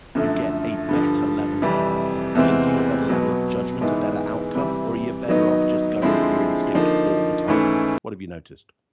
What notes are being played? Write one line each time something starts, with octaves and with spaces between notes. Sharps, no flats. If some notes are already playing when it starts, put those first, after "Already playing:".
F#2 D3 F3 A3
G2 D3 F3
F2 C3 E3 G3
E2 C3 E3 G#3 C4
B2 F#3 B3
G#2 E3 G#3 B3
C3 E3 G3
D#3 F#3 B3 D#4
D3 F3 G#3 C4 E4
D3 F3 A#3 D#4
G#2 E3 A3 C#4 E4